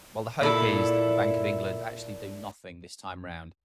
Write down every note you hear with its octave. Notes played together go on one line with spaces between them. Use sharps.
A#2 E4 A4